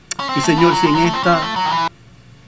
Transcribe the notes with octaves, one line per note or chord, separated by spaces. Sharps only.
C#4
C4
A3
E3
F#3
G#3
F#3
A3
C4
C#4
C4
A3
F#3
D#3
E3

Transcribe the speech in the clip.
Y Señor, si en esta